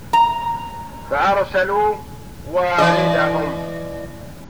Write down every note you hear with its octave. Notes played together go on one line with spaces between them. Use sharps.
A#5
E3 D5 D#5